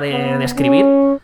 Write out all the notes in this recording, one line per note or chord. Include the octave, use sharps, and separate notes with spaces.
B3
C#4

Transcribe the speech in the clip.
de, escribir.